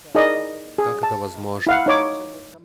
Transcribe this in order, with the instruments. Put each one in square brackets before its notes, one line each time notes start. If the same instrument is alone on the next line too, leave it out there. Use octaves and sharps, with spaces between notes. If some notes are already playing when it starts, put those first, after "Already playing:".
[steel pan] D#4 E4 G#4 A#4 D5 D#5
G#4
A5
E4 F5 F#5
D#4 C#5 D6